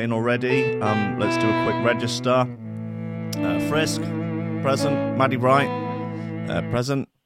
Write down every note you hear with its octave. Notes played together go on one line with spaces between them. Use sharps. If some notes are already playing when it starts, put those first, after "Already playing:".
Already playing: B2
A4
G4
E4
A2 E3
D4
C#4
A2 E3 B3